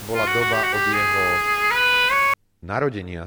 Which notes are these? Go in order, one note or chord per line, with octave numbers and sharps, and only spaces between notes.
F4
F#4
F#4
G4
F#4
G4
G#4
B4
C#5